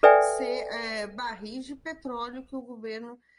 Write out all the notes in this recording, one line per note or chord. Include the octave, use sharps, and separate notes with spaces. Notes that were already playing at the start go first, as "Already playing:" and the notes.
A4 B4 D5 E5 G5 G#5